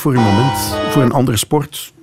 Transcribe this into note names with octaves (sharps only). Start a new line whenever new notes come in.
G#2 D#4 F4 G4 A#4 B4 G5
A4 C#5 D#5 F#5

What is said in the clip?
voor een moment voor een andere sport.